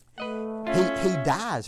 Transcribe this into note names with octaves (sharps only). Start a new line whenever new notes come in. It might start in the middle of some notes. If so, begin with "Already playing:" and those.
A3 B4 D#5 F#5
C#4 F4 E5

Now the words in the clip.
he, he dies.